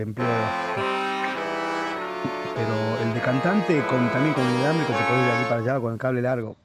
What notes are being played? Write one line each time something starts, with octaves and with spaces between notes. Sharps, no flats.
A2 F3 A3 C4
G3 C4 D#4
G#2 E3 G3 B3 E4
D3 F#3 A3 D4 F4
G#2 E3 G#3
A#2 F3 A#3 D#4 G#4
A2 F3 G#3 B3 E4
G2 D#3 G3 A#3
A3 C#4 F4 A4 C#5